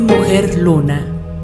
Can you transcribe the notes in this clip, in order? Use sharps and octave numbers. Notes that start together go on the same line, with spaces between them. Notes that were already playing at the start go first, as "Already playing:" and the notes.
F#2 B2 G3 G#4 A#4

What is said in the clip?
mujer luna,